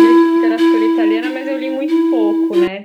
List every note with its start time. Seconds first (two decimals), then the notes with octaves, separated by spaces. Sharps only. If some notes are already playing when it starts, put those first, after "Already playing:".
Already playing: E4
0.58 E4
1.22 D#4
1.88 E4
2.52 F4